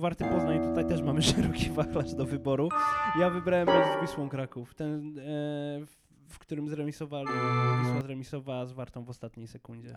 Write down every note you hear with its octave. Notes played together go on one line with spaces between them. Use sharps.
E2 F5
D4 D#6
C#4 D4 G4 A#4 C#5 B5
B2 A4 D6 C7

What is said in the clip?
Warty Poznań, tutaj też mamy szeroki wachlarz do wyboru. Ja wybrałem mecz z Wisłą Kraków, ten, e, w, którym zremisowali, Wisła zremisowała z Wartą w ostatniej sekundzie.